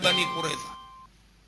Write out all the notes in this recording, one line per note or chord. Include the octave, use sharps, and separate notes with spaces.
G5 C6 D6